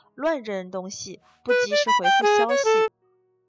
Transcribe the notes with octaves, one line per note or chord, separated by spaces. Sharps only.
B4
D5
B5
G5
G#4
C#5
A4